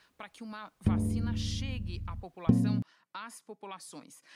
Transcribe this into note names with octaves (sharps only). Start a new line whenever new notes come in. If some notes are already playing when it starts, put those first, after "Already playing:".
D1 G2 A3
A#2 F#3 A#3 C4